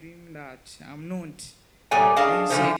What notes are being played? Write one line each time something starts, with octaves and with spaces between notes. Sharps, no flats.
A#2 G3 A3 B3 C#5 G#5
C#4 D4 G#4 D#5 F5 A5
D3 F3 A3 C#4 C5